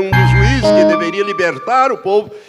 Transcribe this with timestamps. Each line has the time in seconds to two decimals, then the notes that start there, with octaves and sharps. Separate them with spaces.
0.12 B1 G#5 G6 C7
0.63 G#3 D#4
0.93 D6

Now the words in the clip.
um dos juízes que deveria libertar o povo